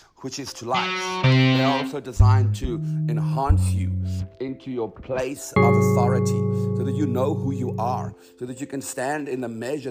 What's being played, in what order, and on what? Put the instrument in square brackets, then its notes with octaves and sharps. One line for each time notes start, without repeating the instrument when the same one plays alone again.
[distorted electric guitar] F#3
[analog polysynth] C3 [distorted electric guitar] C4 G4
[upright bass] G#2
D#3
F#2
[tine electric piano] G#2 C3 F#3 G#4 C#6 C7